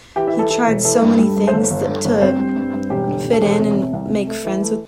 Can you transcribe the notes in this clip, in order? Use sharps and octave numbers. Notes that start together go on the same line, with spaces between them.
E3 G4 G5
E4 E5
E3
A4
E3 A4
E1
E3 A4
G2
G3
G2
C5
G1 A4
G1
G2
G1
G2 C4 C5
G3
G2
G2
E1 G4 G5
D3
E1
A4
E1 G4
A4
C3
C3
C2
C3
A3
E3
A3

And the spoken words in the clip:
he tried so many things that, to fit in and make friends with